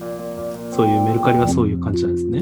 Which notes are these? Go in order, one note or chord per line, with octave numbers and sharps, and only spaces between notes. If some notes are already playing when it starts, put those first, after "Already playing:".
A#2
A#2
A#2
A#2
C4
A#2
C4
G3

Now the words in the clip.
そういうメルカリはそういう感じなんですね。